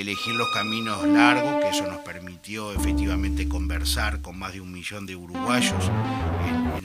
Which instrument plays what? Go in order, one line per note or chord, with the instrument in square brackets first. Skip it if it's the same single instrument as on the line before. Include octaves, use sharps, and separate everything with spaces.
[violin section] D#6
D4
[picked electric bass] C#2 G3 D4
[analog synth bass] C4
B3
G3
F#2
A2
C4
E2
F2
B3
D#2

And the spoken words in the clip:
elegir los caminos largos, que eso nos permitió efectivamente conversar con más de un millón de uruguayos en, en,